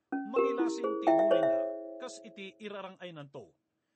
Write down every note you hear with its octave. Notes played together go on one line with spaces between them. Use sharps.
C#4
G4 A#4
E4
G#4 C5
E4 E5 G5
E5
G#4 C5 C#5
E5